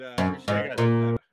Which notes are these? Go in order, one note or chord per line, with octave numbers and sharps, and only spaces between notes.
F#2
G#2
A#2